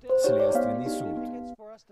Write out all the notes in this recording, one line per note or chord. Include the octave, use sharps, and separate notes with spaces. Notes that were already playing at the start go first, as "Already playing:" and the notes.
C5
D#4 G4 C#5
D5
B3 F5
D#4 G4
B3